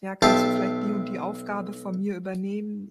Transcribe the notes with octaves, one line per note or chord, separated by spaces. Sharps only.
B1 F4 G4 E5 F5 A5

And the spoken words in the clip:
Ja, kannst du vielleicht die und die Aufgabe von mir übernehmen?